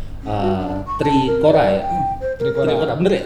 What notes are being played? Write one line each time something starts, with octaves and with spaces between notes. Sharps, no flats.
C#4
F#4
D4
C#6
A5
A#4
D5
G5
C5
A#4
A#4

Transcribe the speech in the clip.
uh, trikora ya. Trikora. Trikora, bener ya?